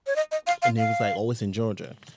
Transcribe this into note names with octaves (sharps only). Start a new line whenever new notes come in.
C#5
D#5
D#5
F5
F5
F5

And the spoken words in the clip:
And it was like, "Oh, it's in Georgia."